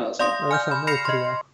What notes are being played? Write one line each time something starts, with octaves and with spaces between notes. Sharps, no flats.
D5 F5 C6 D#6 A#6
G#5 F6 G6
B5
B5 F6 A#6 C7 C#7 F7
D#5 C6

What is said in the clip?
alltså. Jag har för mig det är tre.